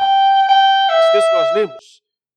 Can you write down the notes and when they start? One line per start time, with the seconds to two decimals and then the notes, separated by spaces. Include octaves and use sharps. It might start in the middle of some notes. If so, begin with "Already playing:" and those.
Already playing: G5
0.49 G5
0.89 E5